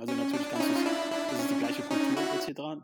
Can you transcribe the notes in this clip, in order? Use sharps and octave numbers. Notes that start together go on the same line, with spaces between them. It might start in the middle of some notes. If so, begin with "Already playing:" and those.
C#4
D4
E4
C#4 D#4
F4
D4 E4
D4 E4
D4
C#4
D4
C#4 D#4
E4 F#4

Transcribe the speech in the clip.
Also natürlich kannst du es ist es die gleiche Kultur etc.